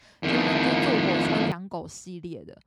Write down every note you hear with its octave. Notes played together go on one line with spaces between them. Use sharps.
F2 D#3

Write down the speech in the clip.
就是就是坐火车养狗系列的。